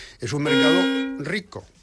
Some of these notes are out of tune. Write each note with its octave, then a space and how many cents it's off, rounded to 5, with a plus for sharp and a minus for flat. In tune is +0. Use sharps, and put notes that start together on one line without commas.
C4 +45 A#4 +30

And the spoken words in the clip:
es un mercado rico,